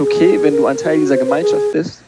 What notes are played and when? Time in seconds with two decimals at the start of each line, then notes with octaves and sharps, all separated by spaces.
0.01 G#4
0.51 A#4
0.84 F#4
1.13 C5
1.27 B4
1.41 G#4